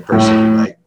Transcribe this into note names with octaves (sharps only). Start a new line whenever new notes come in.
A2